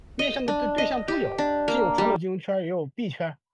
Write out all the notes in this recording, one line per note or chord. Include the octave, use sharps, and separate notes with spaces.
D#5
D4
D#5
G4
D4
A#3
G3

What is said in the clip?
面向的对对象都有，既有传统金融圈，也有币圈，